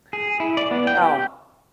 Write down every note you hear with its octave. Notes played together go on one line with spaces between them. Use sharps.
G#4
E4
D5
B3
G5
G4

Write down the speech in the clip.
Now,